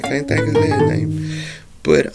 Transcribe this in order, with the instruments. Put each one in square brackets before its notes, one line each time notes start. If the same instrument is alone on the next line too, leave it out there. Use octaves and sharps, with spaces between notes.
[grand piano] C#4 [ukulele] F5
[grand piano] A2
[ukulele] B4
[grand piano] G2 [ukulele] A#4
[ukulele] G#4
[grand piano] D#3 [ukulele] A4